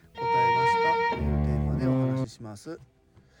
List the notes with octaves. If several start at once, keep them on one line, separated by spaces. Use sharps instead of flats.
A#4
D2
C3